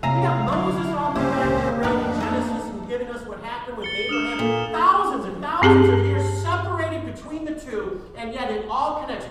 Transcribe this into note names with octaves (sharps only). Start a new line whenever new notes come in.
A2 C3 F#3 A#3 E5 F5 G#5 A#5
D3 F#3 A3 D4 E4
G2 C#3 A#3 C#4 E4 G4 C5
C#2 A#2
F2 A2 D4 D#4 G4 A#4 B4
A3 G#4 A4
A6 C#7 G7
D4 D#6 F6 E7
A#2 A4
G2 C4 G4 G#4 A5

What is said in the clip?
You got Moses all the way back there writing Genesis and giving us what happened with Abraham. Thousands and thousands of years separated between the two, and yet it all connects.